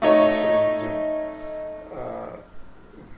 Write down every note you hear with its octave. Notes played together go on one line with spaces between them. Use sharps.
A3 D#4 C#5